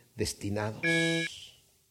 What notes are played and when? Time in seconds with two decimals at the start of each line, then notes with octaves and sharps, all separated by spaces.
0.83 E3 G#6 C#7 D7